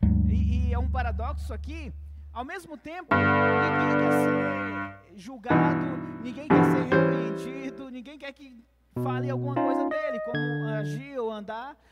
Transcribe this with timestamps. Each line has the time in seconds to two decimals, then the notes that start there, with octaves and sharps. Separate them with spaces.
0.03 D2 G2 F#3 G#3
3.11 G2 D3 B3
5.50 G2 B2 E3 D#4
6.50 G2 B2 D3 E3 F3 G3
6.92 E3 G3 C#4 C5
8.96 B2
9.56 C#4 D#4 F4
9.91 D#5
10.34 D3 G#6